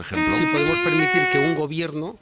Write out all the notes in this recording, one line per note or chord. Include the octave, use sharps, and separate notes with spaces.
D#4
F4
F#4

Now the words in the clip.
ejemplo. Si podemos permitir que un gobierno